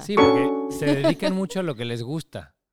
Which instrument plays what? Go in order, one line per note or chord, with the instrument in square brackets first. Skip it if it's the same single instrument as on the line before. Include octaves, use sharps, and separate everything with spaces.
[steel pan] C#4 D4 F#4 A4 C#6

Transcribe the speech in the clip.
Sí, porque se dedican mucho a lo que les gusta,